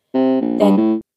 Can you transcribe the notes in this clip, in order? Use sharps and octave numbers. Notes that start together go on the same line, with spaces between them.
C3
A#1
G2
A2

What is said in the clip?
Denn